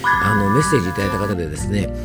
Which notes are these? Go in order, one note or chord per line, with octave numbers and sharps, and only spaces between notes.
B5 D6 F#6 G#6 A6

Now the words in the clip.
あの、メッセージいただいた方でですね、